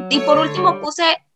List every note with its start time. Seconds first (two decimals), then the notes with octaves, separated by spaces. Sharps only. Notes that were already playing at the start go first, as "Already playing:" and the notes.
Already playing: F#3
0.13 A3 C#5
0.35 D3
0.56 G3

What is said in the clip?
por último puse